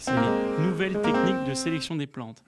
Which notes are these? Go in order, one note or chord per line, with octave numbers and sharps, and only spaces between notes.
C4
A#3
G#3
G#3
A#3
C4